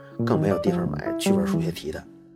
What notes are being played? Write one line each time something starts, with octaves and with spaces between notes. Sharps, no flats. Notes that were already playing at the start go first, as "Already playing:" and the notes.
A#2
D#3
D5
F3
D2
E4
G3
E3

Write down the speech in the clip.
更没有地方买趣味数学题的，